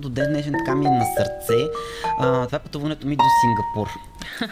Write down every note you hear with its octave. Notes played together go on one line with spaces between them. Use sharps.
D5
E4
F#4
F#5
G5
D5
A#4
D6
A5
B4
A#5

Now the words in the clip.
до ден днешен така ми е на сърце, а, това е пътуването ми до Сингапур.